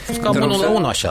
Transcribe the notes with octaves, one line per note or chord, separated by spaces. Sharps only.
A#3
C3
G3
F4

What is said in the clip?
fost cam Te rog unul să- la unul așa.